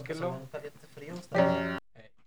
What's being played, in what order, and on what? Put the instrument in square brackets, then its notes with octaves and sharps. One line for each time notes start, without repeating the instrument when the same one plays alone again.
[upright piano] F#2 G4 [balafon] F3 C#5 D5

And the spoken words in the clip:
son calientes fríos también.